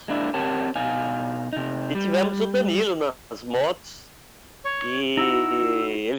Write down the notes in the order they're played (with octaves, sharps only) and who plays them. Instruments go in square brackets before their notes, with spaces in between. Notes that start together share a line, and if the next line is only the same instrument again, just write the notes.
[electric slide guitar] G#3 A#3 D4 E4
C4 G4 A#4 C#5 F#5 A5
B2 D#4 F5 G#5
C3 D#4
G3
[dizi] C#5
[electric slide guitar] D#4 E4 F#4 [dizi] E6